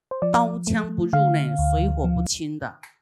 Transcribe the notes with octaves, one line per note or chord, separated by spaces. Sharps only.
C5
F3 D5
A3
D3 F5
D2
F3